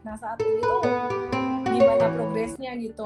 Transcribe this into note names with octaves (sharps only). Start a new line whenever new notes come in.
A4
B4
B3
G4
C4
F#4
C#5
E3